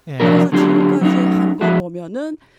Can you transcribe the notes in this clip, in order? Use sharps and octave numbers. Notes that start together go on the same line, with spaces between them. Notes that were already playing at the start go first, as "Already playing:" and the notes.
C3 F3 F#3 D4 F#4 A#4
D3 F#3 A3 F4 G4
F#3 C#4 D#4
F3 G#3 E4 F#4